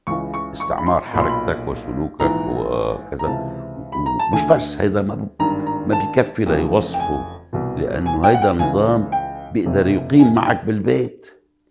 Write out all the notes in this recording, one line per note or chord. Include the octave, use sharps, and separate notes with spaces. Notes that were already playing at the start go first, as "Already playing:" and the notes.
C#2 C#3 E3 C#6
C#6
C#6
B5
C6
B1 A#2 B5
C6
B5
A#1 G#2 E3 A#5
A#5
C#2 C3 E3 A5
B5
A#5
A5
D2 D3 G#5
G#1 G2 D#3 A#5
A#5
A5
F1 F2 C#3 E3
G5
G#5
C2 B2
G#5
G5
F#5
G5
C#2 C#3 E3 G#5
G5
F#1 F2 C3
G#5
G5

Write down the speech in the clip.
استعمار حركتك وسلوكك وكذا. ومش بس هيدا ما ما بيكفي ليوصفه لأنه هيدا نظام بيقدر يقيم معك بالبيت.